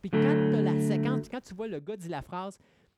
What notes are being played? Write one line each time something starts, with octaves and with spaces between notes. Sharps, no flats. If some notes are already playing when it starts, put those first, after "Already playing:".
D3 F#3 A3